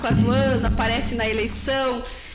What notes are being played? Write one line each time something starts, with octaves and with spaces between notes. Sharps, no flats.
D1 G#1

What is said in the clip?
4 anos, aparece na eleição.